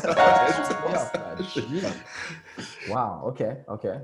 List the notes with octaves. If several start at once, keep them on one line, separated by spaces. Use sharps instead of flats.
C#5 D#5 F5 F#5 A#5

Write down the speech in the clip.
Jeez. Wow, ok, ok,